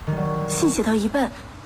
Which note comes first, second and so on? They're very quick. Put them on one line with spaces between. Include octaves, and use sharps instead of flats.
D#3 G3 F#3